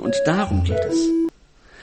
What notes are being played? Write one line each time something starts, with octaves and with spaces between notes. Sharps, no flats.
C#5
G5
F2
A4 B4 E5
E4